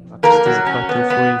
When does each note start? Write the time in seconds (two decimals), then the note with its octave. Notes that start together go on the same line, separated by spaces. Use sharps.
0.23 A#3 A#4
0.46 F#3
0.66 C#4
0.89 B3
1.10 B3